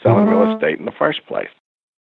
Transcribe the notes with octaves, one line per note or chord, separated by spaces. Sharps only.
A#2
G#3
A3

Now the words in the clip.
selling real estate in the first place.